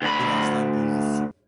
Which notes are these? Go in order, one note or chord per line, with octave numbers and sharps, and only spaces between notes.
D2 B5